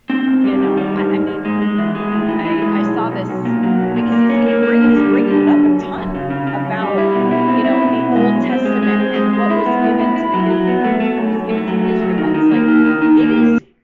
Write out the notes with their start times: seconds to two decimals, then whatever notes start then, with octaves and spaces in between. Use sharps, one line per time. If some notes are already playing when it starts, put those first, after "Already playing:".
0.10 C4
0.27 G#2
0.44 G3
0.60 D#3
0.77 G3
0.94 G#2
1.10 G#2
1.27 G#2
1.45 G#3
1.62 G#3
1.78 E3
1.95 G#3
2.12 A2
2.28 E3
2.45 E3
2.62 G#3
2.78 B1
2.95 B1
3.12 B1
3.29 B1
3.45 A#2
3.63 F#3
3.80 B1
3.96 A#2
4.12 A#3
4.29 C#4
4.46 A#3
4.62 A#3
4.79 D3
4.97 G3
5.14 G3
5.31 D3
5.47 F#2
5.63 F#2
5.81 F#2
5.98 F#2
6.15 C#3
6.30 C#3
6.47 C#3
6.65 F#2
6.81 G3
6.98 E4
7.15 B2
7.31 E4
7.48 C4
7.65 E4
7.81 B2
7.98 B2
8.16 G#3
8.33 F#2
8.49 C4
8.65 G#3
8.82 G#3
9.00 C4
9.15 G#3
9.33 G#3
9.50 E4
9.66 B3
9.84 A2
9.99 E4
10.16 E4
10.34 F#3
10.50 F#3
10.67 B3
10.84 A3
11.00 A3
11.17 F#2
11.34 F#2
11.50 A3
11.68 F#3
11.85 A3
12.01 F#3
12.18 D#3
12.34 D#3
12.52 A#3
12.68 D#3
12.85 D#3
13.02 D#3
13.19 A#3
13.36 A#3